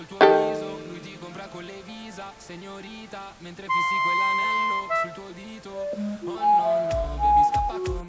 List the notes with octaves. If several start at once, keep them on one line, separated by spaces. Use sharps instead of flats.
D#3 G4 A4
C6
E5
D5
G#3
F4
G#5
E5
G#5
G#5
F#4